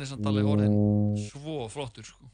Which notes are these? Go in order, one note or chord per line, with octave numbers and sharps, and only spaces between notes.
G#2